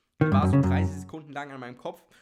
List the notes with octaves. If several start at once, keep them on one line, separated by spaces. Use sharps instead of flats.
D#3
G2
F#2
C#3
F#2